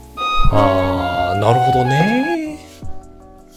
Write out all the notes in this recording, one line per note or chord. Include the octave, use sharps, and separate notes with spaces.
D#6
C#4 C#5
F5
F#5
G#5